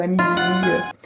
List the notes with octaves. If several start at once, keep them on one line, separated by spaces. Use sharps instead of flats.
F4
F#5
G#5